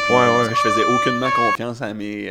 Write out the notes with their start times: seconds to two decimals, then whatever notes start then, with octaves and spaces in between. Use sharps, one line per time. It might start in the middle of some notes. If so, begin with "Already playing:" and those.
Already playing: D5
0.54 D5
1.24 C#5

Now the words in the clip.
Puis, Ouais, genre, ouais. Parce que je faisais aucunement confiance à mes...